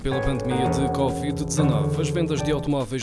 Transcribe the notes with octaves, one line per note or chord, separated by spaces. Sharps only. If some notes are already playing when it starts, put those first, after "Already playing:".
A1 G#2 B4 C#5 G5 G#5
A#3 D#4 F#4 A#4 C5 F#5
E1 C#4 F#5
E1 D3 C#6 G6
D5 G5 A5